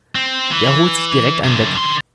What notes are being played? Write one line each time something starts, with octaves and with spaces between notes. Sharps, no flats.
C4
E3
F#2 D3
D3 C6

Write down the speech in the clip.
der holt sich direkt einen weg.